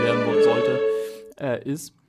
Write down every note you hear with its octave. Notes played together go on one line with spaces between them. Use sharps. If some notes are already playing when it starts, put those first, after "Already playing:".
Already playing: G#3 D4 B4 D5
A4 C#5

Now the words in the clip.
werden sollte, äh, ist.